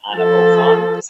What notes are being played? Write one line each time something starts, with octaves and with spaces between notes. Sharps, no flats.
F3 A4